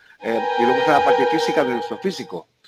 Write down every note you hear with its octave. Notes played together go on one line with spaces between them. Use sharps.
A#4 B4 G5 G#5 A#5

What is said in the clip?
eh, y luego está la parte física de nuestro físico.